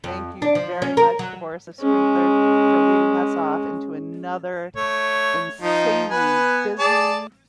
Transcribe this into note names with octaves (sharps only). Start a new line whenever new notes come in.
F2
D4
F3
C#4
A#4
F#3
G#3 C#4
A3 C#5
F3 D#4
B3 B4 G#5
G#4 D5 A5